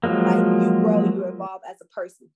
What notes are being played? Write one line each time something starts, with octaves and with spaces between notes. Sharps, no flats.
F3 F#3 G#3 A#3